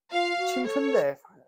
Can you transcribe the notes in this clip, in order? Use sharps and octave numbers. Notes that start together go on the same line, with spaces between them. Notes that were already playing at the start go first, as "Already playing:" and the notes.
F4 F5
F#4
A4 C#5